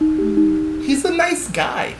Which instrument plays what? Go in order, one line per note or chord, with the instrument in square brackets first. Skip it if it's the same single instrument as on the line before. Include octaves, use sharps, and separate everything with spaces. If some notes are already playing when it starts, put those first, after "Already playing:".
[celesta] D#4
G4
D#4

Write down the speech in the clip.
Mm-hmm. He's a nice guy.